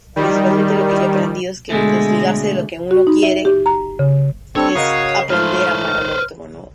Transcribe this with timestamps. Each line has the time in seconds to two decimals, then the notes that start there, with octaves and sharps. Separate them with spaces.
0.16 D#3 G3
1.70 B2 D3 G#3 A3
2.91 F#4
3.07 D#4
3.23 E5
3.45 G4
3.66 A#5
3.99 C#3
4.56 G3 C4 D4 A4 C#5
4.75 C#3 F#4 A#4 D#5 F5 D#6 C7
5.30 G#2 A3 F4 B4 C5 F6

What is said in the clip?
principalmente lo que yo he aprendido es que desligarse de lo que uno quiere es aprender a amar al otro, ¿no?